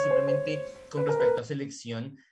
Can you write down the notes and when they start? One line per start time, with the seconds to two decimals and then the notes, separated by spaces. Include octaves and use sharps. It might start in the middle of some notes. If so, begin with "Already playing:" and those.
Already playing: C#5
0.11 C5
0.28 C5
0.97 B4
1.09 A#4
1.20 B4